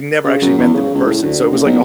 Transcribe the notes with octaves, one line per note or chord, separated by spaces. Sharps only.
C#3
F#2
E2
C#3
C#2
A2
D2
F#1
B1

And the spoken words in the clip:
never actually met them in person. So it was like a